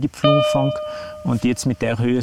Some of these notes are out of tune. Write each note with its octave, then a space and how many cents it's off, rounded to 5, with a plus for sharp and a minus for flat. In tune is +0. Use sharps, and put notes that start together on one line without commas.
D#5 -40